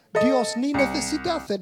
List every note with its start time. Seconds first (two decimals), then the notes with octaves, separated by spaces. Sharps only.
0.15 A4 D#5
0.74 C2 C#7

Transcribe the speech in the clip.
Dios ni necesita hacer